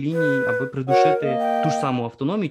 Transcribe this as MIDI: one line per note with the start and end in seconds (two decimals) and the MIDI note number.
0.12 0.64 71
0.90 1.13 66
0.90 1.31 70
0.90 1.13 73
0.90 1.13 78
1.23 1.79 58
1.23 1.79 75
1.39 1.97 79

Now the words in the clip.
лінії, аби придушити ту ж саму автономію